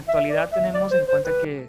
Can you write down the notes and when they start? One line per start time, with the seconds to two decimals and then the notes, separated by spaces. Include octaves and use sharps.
0.08 E5
0.30 D5
0.52 E5
0.74 D5
0.91 C5
1.08 C5
1.25 B4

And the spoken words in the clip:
actualidad tenemos en cuenta que